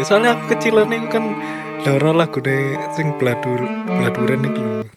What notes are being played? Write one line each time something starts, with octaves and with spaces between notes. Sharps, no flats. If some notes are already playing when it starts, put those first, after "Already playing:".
Already playing: D#3
A3
D4 A4 D#5 A5
D#3 A3
D4 A4 D#5 A5
A3
D#4 A4
A3
D#4 A4
D#3 G4
D5 A5
D3 G4
D5 A5
A3 A#3
F#3 F#4 A4 D#5
A3 A#3
F#4 A4 D#5